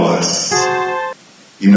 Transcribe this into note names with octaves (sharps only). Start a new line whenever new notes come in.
F#4 G#4 C5 A5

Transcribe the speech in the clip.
of us. You